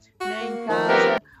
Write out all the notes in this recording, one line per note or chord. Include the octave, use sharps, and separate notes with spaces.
F#4
A#3
D#3 F3
B3 C4 G4 A#4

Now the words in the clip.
né, em casa.